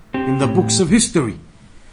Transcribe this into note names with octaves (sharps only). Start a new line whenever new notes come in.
C4 G4
A2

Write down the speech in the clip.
in the books of history.